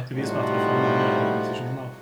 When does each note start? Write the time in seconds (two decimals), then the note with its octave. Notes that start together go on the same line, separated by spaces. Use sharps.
0.15 A2 C3 F3 G3 D#4 F#4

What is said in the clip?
et bevis på at det er for mange organisasjoner.